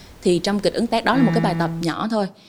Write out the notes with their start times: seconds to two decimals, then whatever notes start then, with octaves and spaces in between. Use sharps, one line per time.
1.12 E3